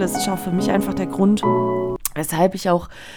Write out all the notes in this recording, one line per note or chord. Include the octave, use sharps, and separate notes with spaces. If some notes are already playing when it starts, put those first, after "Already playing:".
Already playing: E2 C#3 G#3 B3 D#4
F#5
C#2 C#3 G#3 B3
B1 B2 F#3 A3 C#4 B5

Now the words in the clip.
Das ist auch für mich einfach der Grund, weshalb ich auch